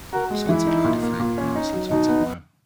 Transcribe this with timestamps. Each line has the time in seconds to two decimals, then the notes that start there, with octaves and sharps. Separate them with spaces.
0.13 F#4 A#4
0.30 G#3
0.49 E3 E4
0.67 D#4
0.84 A#2
1.02 A#3
1.20 A#2
1.38 C#4
1.55 D#4
1.73 F#3
1.90 B2 D#4
2.08 B3